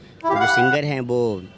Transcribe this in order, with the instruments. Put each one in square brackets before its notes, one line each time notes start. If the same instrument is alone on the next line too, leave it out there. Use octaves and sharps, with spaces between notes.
[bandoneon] E4
G4
F5
F#5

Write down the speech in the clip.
और जो सिंगर हैं वो